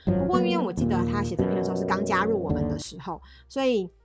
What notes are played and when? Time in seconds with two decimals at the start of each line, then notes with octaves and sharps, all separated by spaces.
0.07 G#1 F#2 F3 F#3
0.33 F#3 A#3 B3
0.77 D#2 A#2
1.39 F#2 B2
2.49 G1 D#2 D3